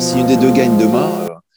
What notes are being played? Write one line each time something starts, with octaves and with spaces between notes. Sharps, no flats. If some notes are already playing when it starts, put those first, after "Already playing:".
Already playing: B2 F3
C#2
G#3
G#3
F#4